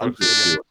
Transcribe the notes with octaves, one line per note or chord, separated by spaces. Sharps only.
D4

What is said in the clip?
Aldrig siger. det